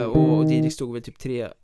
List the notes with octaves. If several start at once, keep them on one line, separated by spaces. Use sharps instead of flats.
D3 D#3